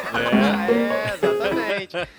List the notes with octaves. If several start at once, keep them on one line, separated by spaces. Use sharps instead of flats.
F#6
C#2
A#3
C#5
G#4
E4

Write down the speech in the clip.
É, é exatamente.